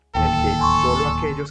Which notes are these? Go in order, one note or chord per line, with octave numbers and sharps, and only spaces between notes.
D1 D#2 A4 G5
G#5 C6 C#6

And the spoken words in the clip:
en el que solo aquellos